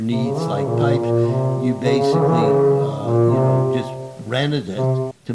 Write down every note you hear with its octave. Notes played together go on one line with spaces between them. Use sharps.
C3
C#3
E3
C#3
A#2
A#2
C3
C#3
C#3
E3
C#3
E3
C#3
A#2
C3
C3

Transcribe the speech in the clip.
needs like pipes, you basically uh, you know just rented it to